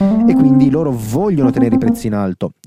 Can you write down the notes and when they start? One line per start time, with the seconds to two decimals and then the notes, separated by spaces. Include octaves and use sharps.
0.01 G3
0.11 A3
0.21 A#3
0.30 C4
1.44 C4
1.58 C4
1.72 C4
1.86 A#3